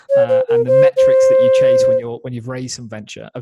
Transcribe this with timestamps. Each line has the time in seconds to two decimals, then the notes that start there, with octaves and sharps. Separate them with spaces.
0.10 C#5
0.29 C5
0.48 A#4
0.68 C5
0.97 C5